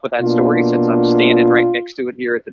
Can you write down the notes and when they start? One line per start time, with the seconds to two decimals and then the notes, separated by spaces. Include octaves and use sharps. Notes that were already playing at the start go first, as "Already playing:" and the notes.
0.21 B2 A#3 D4 F4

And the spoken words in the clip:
with that story since I'm standing right next to it here at the